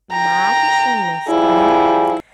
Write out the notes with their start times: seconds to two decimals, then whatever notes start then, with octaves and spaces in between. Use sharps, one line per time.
0.12 G5 A#5
1.28 F3 G3 E4 G#4